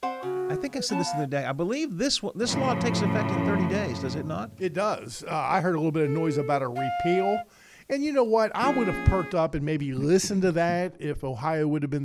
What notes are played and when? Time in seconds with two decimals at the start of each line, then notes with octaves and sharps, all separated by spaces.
0.03 C4 C5 F#5
0.23 C#3 F#4
0.75 B4
0.89 B3 C#4 A5
1.05 F5
2.45 F#2 A2 C#3 F3
6.04 A4
6.76 F5
8.62 F3 A#3 C#4 D4 F4 G#4 C#5